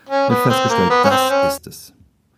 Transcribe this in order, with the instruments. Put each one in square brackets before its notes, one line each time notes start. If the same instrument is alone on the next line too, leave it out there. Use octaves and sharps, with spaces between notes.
[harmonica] C#4
B3
C4
A#3
B3
C#4
C4
C#4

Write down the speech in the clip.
habe ich festgestellt, das ist es.